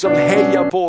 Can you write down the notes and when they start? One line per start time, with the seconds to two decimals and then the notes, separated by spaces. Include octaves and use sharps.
0.05 B2 D4
0.30 F#3 C#4